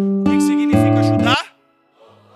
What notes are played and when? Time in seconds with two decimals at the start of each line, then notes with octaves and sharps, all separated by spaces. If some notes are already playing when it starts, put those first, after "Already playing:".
Already playing: G3
0.26 D4
0.73 A2
1.19 A2